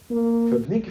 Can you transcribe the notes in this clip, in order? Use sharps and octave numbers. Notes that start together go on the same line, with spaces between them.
A#3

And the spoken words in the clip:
فبنيجي